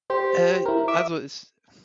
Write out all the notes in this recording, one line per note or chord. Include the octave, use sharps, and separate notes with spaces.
G4 C5
E4 A#4
E5 D6